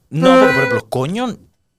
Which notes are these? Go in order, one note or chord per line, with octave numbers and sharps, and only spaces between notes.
C4
B4